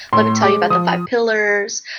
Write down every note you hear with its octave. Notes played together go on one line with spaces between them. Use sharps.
A2 C6
G#3 D6
F3 D#6